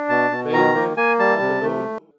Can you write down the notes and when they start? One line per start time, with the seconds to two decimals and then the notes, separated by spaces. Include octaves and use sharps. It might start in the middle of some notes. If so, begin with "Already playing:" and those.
Already playing: D4
0.09 B2 A5
0.31 B2
0.53 D#3 A#5
0.75 A#3
0.97 A#3 G#5
1.19 G3 A5
1.41 C3
1.63 A3